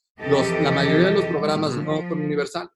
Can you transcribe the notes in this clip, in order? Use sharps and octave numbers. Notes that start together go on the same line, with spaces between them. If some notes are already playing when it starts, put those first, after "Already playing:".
F2 C3 E3 G4 A4 D#5
G3
F3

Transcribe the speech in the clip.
Los, la mayoría de los programas no son universales.